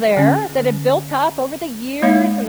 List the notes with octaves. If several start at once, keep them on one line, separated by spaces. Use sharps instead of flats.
D3 C#4
G#3 A#3 D#4 C#5 F5